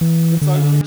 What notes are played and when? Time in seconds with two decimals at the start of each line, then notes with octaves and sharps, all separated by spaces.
0.01 E3
0.41 D3